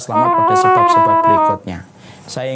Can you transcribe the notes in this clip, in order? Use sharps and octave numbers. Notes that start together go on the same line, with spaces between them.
D#4
F4
E4
F#4
F#4
F4
F4
E4
E4
E4
D#4